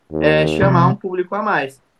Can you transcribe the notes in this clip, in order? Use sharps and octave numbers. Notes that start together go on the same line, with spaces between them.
D#2
C3 F3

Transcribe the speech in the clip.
é, chamar um público a mais.